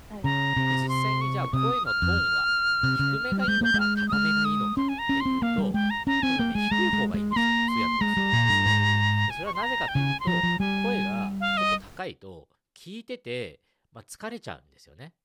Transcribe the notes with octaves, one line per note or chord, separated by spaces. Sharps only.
C#3 A#5
C3
C6
C#6
C3 D#6
F6
F2
C3
C#3
G3
F6
G#3 G6
A#3 G6
G#3
F6
G6
D#6
G#3 F6
D#6
C#4 C6
G#5
A#5
C#4
C6
C4
A#3 F5
G3
G#3 G5
A#5
C#4 A#5
C4 G#5
A#3 G5
G#3 G#5
G#3 A#5
G#3
G#3
C6
A#3 A#5
C6
G#3 A#5
G3
A#2
G2
G#2
G#5
C#6
C6
A#5
G5
C#3 G#5
C6
F3 A#5
F3
G3 G#5
F5
D#5